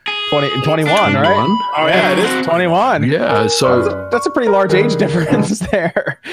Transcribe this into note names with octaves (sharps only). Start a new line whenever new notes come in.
G#4
D4
B5
D3 F#3
C4 F#4
A#4 G#5
F#2 B4 D5 C6 C#6 F6
C#6
A#4
D#3 G3 G#4 A#4 F#6
B2 D3 G#3